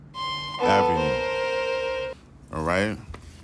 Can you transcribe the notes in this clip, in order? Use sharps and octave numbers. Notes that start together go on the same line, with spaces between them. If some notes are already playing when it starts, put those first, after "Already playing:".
C6
B3 A4
A#4 C5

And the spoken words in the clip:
Avenue. All right?